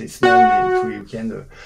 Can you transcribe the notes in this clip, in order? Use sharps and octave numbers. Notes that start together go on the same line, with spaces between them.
F#4 F#5